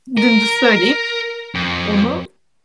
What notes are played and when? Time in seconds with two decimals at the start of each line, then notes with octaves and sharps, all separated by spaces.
0.18 A#4
1.55 F2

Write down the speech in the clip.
dümdüz söyleyip onu